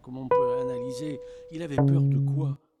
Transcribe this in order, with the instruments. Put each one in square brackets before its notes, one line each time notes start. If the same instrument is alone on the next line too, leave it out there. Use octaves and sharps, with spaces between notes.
[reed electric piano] B4
[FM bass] C#3